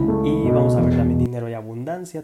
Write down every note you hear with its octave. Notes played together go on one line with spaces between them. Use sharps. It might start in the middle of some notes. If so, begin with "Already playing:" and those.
Already playing: C#2 E4
A3
B2
E2